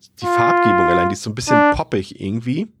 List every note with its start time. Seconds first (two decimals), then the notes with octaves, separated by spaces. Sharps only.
0.25 F4
1.49 D4